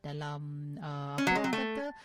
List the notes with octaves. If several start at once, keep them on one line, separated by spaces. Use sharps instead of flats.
C#4
F#3
G#3
F#3
A3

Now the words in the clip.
dalam uh, apa orang kata